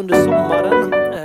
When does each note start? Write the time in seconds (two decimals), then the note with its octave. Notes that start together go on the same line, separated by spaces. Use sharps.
0.12 G2 D3 F#3 B3 F#4 D5
0.32 E5
0.52 D5
0.72 B4
0.92 D5